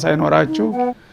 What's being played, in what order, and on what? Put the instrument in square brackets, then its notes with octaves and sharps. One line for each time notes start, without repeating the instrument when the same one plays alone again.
[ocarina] D#4
[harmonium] B3 [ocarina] F#5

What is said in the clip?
ሳይኖራችሁ